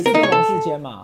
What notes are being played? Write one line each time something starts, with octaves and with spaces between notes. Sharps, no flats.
A#4
D#4
C#5
A4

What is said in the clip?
是跟王世坚嘛？